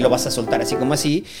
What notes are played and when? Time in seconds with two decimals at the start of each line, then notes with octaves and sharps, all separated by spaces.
0.01 G2 C4 E4
0.47 G2 E4 G4
0.71 F#4 A4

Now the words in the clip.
lo vas a soltar así como así.